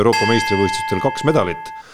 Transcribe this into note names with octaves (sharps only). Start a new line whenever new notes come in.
A5 G#6 C7 E7 G7